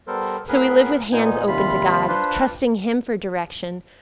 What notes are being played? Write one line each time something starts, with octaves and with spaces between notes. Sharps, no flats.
G3 B3 A4 A#4 C5
A2 B3 G#4 A#4 B4
A#2 B3 D#4 G#5
D#2 C3 G3 F4 B5
D4 F4 B4 C5